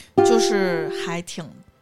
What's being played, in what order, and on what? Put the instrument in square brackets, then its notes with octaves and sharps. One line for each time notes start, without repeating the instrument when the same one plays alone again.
[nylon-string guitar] F4 G4